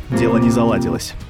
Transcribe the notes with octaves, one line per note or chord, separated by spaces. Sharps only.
F2 C3 F3 A#3 F4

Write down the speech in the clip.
дело не заладилось.